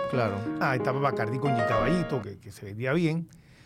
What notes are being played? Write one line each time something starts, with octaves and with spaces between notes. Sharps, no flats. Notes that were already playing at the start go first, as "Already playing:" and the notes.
Already playing: C#5
A#3
D#3
G#3
G#3
A#3 F5
D#5
C#5
A#3
D#5